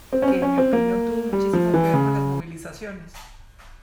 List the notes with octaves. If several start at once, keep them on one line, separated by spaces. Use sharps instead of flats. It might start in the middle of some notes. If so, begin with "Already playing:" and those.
C4
C#4
C4
C#4
C4
A#3
G3
F3
E3
C#3